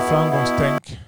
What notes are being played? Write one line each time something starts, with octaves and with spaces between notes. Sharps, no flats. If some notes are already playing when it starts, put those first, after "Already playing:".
Already playing: B2 B3 E4
B2 B3 E4